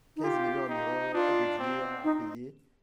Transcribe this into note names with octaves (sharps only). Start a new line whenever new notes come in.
D#4
F4 G4
D#4
D4 F4
C4
D#4